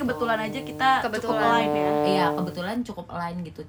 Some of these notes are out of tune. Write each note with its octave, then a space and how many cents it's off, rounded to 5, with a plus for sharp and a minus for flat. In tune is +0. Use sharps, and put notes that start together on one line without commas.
D3 +45
D3 +20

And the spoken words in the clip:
kebetulan aja kita cukup Kebetulan. align ya. Iya kebetulan cukup align gitu.